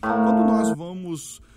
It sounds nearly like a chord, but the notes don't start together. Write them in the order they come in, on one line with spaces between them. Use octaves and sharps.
A2 A3 A#3